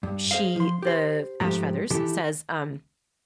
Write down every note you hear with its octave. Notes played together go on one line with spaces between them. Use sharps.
G2
G#4 C5 D#5 F5
F3 C6
G4 C5
G#2 F3 A3 G4
D#3 E3 E4 G4 A4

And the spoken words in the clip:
she the ash feathers says um